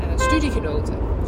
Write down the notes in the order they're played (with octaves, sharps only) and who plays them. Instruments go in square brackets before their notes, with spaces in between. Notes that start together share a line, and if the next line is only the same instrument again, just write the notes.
[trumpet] C5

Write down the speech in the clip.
studiegenoten.